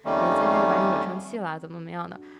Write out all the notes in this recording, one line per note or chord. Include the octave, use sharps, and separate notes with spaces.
F2 D#3 G3 A3 A#3 C#4